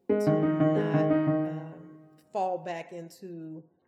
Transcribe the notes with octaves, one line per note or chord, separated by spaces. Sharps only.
G#3
D#3
D#4
D#3
G#3
D#3
D#4
D#3